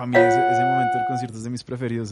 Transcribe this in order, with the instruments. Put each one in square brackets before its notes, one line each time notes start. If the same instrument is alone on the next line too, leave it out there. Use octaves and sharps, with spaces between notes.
[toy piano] F4 C#5 F5 [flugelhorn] F#5